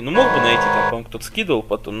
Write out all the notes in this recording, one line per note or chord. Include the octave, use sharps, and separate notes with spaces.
G#2 D#3 B4 C#5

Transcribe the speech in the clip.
Ну, мог бы найти, там, по-моему, кто-то скидывал потом.